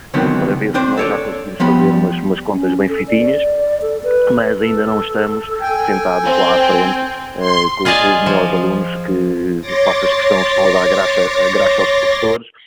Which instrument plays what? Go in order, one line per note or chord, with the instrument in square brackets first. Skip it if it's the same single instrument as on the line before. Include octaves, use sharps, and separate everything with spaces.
[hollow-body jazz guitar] C#2 D3 D#3 F#3 B3 C4
C4 D4 C5
A4 C#5 D5
F3 G3 B3 B5
[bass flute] C#4
A4
D5
A4
B4
[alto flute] A4
[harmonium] G5 G#5
[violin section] C4
[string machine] C6
[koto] F4 G#4 D5 D#5 F5 G#5
F3
[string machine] C#5 C6 D6 A6 A#6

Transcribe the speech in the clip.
uh, para ver se nós já conseguimos fazer umas, umas contas bem feitinhas, mas ainda não estamos sentados lá à frente uh, com, com, os melhores alunos que, passa a expressão, estão a dar graxa, a graxa aos professores